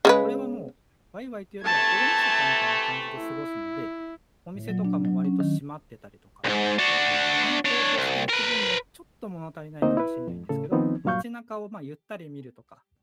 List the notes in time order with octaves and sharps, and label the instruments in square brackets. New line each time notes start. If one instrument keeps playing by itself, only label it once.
[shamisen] C#3 G#3 B4
[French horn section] C3 E3 A3 [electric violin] A5 G#6
[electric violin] E4
[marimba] F#3
D4
F#3
C#4
D#3
[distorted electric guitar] B1 G#2
D4 F#4
D4 C#5
C2
A#4 B4
[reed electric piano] D2 A#3 C4 D#4 C5 D#5
E4 B4
F2
A2 C#3 A4
D#3 F3 B3 C4 D#4
G2 A#2 F#3 F5 C#6 G6